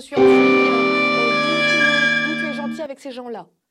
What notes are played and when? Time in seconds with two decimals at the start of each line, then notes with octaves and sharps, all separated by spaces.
0.17 A#3 C4 D#4 G4 B4 D5 F#5
1.33 G#6